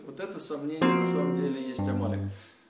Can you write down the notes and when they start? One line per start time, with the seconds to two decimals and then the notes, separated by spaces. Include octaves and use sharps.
0.82 F3 A#3 C4 F#4 C5
1.79 G2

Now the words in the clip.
Вот это сомнение на самом деле есть Амалик.